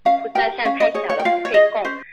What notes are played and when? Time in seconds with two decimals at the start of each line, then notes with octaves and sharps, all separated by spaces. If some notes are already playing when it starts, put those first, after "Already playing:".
0.05 C#4 F5
0.35 G4 A#4 G5
0.65 C#4 F5
0.80 D#5
0.94 G#4 C#5
1.10 C#5
1.20 G5
1.25 F4 F5
1.45 C#5
1.54 G#4 D#5
1.85 C#4 C5